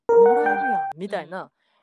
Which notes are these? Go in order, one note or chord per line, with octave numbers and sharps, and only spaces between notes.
A#4
F#5
G5